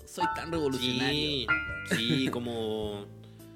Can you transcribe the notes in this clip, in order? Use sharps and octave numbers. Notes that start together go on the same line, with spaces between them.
A5 E6 F#6
F6 B6 C7 D7 D#7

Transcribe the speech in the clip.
Soy tan revolucionario. Sí, sí, como.